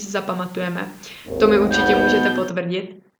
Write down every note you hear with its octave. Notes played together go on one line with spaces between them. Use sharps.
G#1 D#2
B2 B3 G6